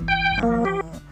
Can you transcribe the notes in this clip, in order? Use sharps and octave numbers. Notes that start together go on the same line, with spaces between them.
G5
A#3
G4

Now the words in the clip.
あの